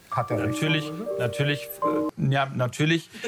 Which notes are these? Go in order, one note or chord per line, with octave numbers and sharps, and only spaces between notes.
D6
D#4 G4 D5
G4 A#4 D5
D#4 A#4 D5 C6